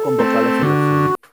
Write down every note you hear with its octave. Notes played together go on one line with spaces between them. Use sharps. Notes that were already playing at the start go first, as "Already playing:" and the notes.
Already playing: A4
A3 C4
D3 F#4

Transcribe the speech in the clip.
convocado a la selección.